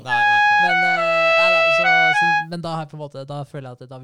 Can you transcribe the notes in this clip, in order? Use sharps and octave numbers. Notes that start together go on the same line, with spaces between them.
G#5
F#5
E5
F#5
G#5